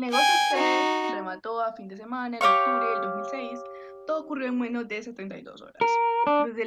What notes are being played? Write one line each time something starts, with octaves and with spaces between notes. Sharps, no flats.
G5 G#5
D#4 F#4
G4 C#5 F5 C#6
A#4
D4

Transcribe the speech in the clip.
negocio se remató a fin de semana, el octubre del 2006. Todo ocurrió en menos de 72 horas. Desde